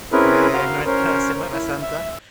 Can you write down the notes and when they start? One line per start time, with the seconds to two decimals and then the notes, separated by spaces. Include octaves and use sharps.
0.12 C4 C#4 E4 G#4 A#4 B4
0.53 F#4 F5 A#5 C6
0.86 C#4 A#4 C5
1.53 E4
1.82 E5